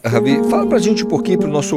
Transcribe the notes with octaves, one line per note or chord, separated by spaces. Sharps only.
G#3
A#3
A#3
G#3
A#3
G#3
G3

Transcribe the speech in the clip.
Ravi, fala pra gente um pouquinho pro nosso